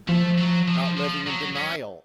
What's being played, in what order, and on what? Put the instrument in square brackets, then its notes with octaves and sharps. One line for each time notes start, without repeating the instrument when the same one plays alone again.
[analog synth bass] F3 [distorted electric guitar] A3
[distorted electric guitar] F#3
F3
F3
F#3
C#4